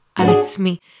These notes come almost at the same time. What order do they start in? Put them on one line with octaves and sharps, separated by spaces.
F#4 B4 D4 G#4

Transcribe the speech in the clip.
על עצמי.